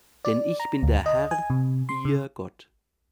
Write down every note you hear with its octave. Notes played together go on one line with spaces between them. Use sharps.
D5
A#5
D2
D#5
G#5
C3
C6
C#3